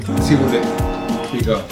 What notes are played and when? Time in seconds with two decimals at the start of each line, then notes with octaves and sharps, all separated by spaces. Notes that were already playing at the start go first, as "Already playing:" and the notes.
0.08 F#2 A#2 D#3 G3 A3 C#4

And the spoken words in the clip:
cibulet picado.